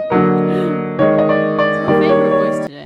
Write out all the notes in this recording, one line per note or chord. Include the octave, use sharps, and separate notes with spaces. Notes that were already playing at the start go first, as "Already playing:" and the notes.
Already playing: D#5
D3 F#3 A#3
D#3 G#3 C#5
D#5
D5
D5
D#3 G3 A#3 D5
C#5
C#5